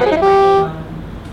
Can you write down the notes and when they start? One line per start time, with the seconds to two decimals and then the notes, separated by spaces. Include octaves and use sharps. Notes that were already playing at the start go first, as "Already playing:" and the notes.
0.01 B3
0.06 G#4
0.11 D#4
0.17 E4
0.22 G4